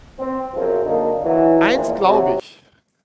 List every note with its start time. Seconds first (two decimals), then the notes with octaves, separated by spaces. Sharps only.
0.19 C4
0.54 B1 F#2 C#3 F3
0.84 D3 A#3 D4 D#4
1.23 E3 F#3
1.71 E2 A#2 D#3 F3
2.03 C3 F#3